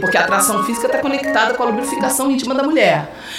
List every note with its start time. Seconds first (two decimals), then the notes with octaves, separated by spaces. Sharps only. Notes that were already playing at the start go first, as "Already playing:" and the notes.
0.01 A#4 G#6
0.17 C#5 F#6
0.29 C#6
0.35 C#4 D#6
0.53 C#4 C#6
0.70 A#4 A#5
0.87 C#5 D#5
1.05 C#4 F#5
1.22 C#4 D#5
1.41 A#4 F#5
1.58 C#5 F#5
1.64 G#5
1.75 C#4
1.87 A#5
1.94 C#4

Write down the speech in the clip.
Porque a atração física está conectada com a lubrificação íntima da mulher.